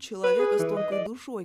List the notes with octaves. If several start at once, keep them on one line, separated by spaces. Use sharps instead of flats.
B4
G#4
E3
D#5
D5